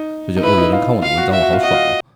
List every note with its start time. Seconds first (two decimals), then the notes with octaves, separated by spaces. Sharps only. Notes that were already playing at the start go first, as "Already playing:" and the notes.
Already playing: D#4
0.37 D#4
0.43 E4 B4
0.53 E4
0.58 D#4
0.73 F4
1.02 F4 F5
1.17 F#4
1.32 F4 E5
1.42 F#4
1.53 F4
1.62 F#4 D#5
1.73 F4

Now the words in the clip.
就觉得哦，有人看我的文章，我好爽哦。